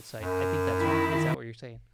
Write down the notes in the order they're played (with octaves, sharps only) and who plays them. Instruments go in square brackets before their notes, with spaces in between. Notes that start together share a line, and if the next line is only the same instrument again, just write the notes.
[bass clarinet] F#2
[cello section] D#3 E4